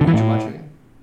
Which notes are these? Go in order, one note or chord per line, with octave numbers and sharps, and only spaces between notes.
D3
E3
A2